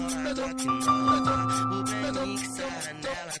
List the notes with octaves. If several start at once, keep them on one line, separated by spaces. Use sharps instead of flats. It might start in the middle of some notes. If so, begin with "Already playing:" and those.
Already playing: C4
D6
D6
D6
E6